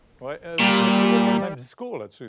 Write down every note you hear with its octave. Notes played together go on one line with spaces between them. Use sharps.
A#2 G3